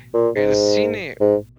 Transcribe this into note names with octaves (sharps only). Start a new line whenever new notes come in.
A#2
G#2
G#2